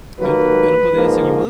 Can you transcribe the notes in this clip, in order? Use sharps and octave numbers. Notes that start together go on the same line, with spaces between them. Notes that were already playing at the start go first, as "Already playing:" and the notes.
D#2 D#3 F#3 A#3 B4
G#2 F3 A#3